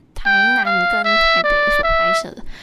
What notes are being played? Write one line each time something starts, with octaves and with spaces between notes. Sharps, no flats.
G5
F5
E5
D5
E5